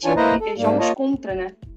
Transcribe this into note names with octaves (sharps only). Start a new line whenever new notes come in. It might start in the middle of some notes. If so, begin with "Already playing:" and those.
E3 D4 F4 C#5 G#5 A5
A#3 E4 B4 C5 D#5 A#5
A4
G#2 G3 A#3
A#3 F4 C#5 D#5 A5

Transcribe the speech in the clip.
eh, jogos contra, né?